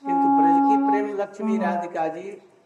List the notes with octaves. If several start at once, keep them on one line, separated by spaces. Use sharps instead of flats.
C#4
A3
G3